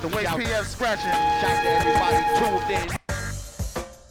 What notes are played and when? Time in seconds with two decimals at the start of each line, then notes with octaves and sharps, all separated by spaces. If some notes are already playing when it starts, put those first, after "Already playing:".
0.95 A#4 G#5